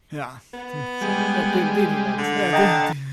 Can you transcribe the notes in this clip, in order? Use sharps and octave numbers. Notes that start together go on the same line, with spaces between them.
B3
G3 G#3
D3
D#5 G5 A5 A#5